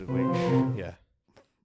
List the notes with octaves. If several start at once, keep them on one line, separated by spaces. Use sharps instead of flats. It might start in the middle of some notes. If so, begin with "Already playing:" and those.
C3 B4
C5
F3
B4
C3 A#4